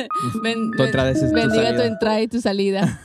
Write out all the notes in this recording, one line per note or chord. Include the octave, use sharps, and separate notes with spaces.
D#6
A3
A6
E2
D#4
F#6
E5
A#4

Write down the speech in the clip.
Ben- tu entrada y tu bendiga salida. tu entrada y tu salida.